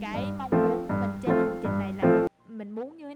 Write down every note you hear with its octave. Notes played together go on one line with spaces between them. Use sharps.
G2
F3 A3 C4 F4
G2
F3 A3 C4 F4
G2
F3 A3 C4 F4